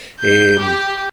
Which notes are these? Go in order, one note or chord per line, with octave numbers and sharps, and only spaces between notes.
G6
G4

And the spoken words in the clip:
Eh,